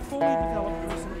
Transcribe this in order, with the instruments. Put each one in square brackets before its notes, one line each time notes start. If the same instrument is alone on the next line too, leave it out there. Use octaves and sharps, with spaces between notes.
[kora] E3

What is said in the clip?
fully developed person